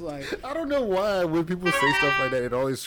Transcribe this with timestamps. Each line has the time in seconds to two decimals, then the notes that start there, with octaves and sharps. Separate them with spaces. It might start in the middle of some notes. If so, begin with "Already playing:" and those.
1.66 G4
1.72 C#5
1.79 B5
1.86 A#5
1.93 G4